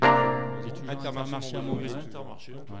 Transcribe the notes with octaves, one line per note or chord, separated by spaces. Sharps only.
C3 A#3 D4 A#5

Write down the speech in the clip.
toujours. Il est toujours Intermarché Intermarché à Montbrison, Intermarché, on peut Ouais.